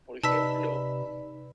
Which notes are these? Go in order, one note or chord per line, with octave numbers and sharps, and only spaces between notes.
C3 D#4 B4 D5 A5 B5 E6 B6